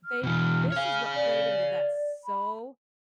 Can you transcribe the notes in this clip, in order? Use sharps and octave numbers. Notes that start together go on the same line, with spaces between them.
F6
B2 E3 F6
C#5 F5
D5
B5